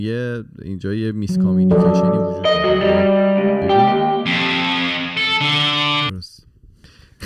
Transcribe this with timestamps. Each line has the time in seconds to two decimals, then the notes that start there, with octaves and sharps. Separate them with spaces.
1.29 F#3
1.71 F3 C#4 A4 D5 D#5
2.45 D#5
2.64 F#3
2.81 G3
3.37 C#2
3.69 G4
3.87 D#2
4.26 F2
5.17 A4
5.41 D3